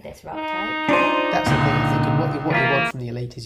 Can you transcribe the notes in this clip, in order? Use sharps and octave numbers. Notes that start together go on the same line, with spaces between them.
D#4
D4 F4 C5 D5 G#5
C#2 A#2 D3
E3 A#3 F4 B4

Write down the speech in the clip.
this rock type. That's the thing I think, and what you what you want from the elite is